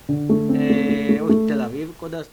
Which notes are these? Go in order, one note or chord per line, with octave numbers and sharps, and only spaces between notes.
D3
A3
C4
A3
A3
A3
A3